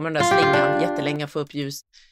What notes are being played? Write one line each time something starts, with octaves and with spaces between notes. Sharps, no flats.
F4
G4
F4
D4